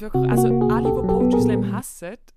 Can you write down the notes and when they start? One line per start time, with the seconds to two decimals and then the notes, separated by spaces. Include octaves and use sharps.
0.14 C3 F#4
0.32 A#3
0.37 F#4
0.50 A#3
0.61 F#4 G#4
0.68 D2
0.85 B1 G4 A4
1.04 F#3
1.09 G4 A4
1.21 B3
1.33 G#4 A#4
1.39 A#2
1.56 G3